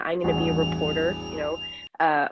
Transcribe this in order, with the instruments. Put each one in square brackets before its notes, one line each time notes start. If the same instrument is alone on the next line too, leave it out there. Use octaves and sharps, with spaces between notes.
[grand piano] A1 E2 G2 [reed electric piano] F#4 G#4 [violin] F7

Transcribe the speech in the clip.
i'm going to be a reporter you know uh,